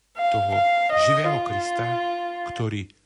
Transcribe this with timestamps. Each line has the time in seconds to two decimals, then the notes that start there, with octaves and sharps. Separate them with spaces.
0.17 F5
0.55 F5
0.92 D#5
1.30 F4